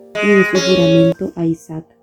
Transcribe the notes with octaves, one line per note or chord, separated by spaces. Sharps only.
G#3
C#4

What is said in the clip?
y de su juramento a Isaac,